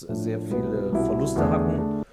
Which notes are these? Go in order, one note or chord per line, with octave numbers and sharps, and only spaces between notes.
A2 F3 A3 D4
C2 B2 B3 E4
C2 B2 B3 E4
E2 D3 A3 D4 G#4
D3 A3 D4 G#4